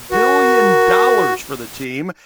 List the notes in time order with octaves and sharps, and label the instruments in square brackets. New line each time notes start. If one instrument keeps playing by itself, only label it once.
[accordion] F#4 [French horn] A#4